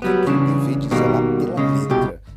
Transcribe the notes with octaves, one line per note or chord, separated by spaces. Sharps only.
F#3 G3 B3
C#3 E3 D4
B2 D#3 G3 A#3
C#3 G#3
C2 B2 G4